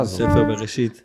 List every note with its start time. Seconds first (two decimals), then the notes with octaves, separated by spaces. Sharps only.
0.22 D4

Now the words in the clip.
הזאת. ספר בראשית.